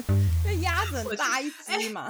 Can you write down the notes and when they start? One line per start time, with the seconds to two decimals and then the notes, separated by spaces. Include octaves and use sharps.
0.09 G2
0.27 E2
0.45 F2
0.65 E2
0.83 F2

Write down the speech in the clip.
因为鸭子很大一只嘛。